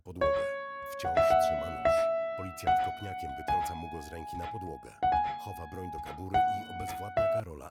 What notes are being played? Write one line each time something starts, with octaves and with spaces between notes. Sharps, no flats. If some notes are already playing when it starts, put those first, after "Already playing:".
C#5
F#5
E5
F#5
E5
F#5
G#5
F#5
G#5
F#5
E5